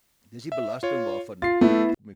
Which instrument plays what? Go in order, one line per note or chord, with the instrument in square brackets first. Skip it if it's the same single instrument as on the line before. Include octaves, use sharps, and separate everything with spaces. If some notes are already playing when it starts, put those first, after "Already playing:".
[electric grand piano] E5
F4 C#5
[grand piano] F4 [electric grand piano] A6 C7
[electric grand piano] A3 [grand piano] B3 E4